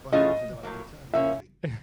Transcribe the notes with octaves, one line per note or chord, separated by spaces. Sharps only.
E3 A3 C#4 F4 G#4 D#5
A2 F#3 A#3
F3 A#3 C#4 E5